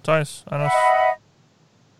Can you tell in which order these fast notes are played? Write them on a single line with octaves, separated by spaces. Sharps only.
E5 F#5 B5 D#5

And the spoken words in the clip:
Thijs, Anders?